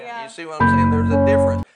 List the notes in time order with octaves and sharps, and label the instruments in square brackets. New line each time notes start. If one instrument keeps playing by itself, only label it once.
[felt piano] F#1 B5 G6
[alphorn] C#4